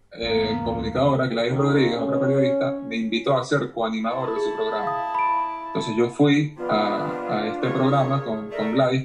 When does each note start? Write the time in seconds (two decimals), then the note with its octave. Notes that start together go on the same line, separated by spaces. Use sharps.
0.22 G#1 E2 G#2 C#3 A#3
0.36 B3
0.65 C#2
1.47 D#2
1.95 C#4
4.03 E4 A5
4.36 G#4
4.83 F5 D#6
5.15 B5 D7
6.57 C3 D#3 F3 B3 D4 F4
7.61 C3 D#3 G#4 C#5
8.51 A3 A#4 D5 E5